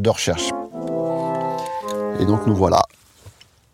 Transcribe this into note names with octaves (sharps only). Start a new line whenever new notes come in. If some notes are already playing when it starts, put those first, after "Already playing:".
A3 C4 C#4 F4
C3 E3 G3 A3 B3 E5
C5 A5
G#2 G#3 G#4 C5
G2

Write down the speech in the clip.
de recherche. Et donc nous voilà